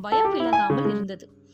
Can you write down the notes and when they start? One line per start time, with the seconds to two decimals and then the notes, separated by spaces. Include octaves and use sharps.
0.12 A4
0.25 G4
0.40 E4
0.53 G#5
0.70 C#3
0.85 G#3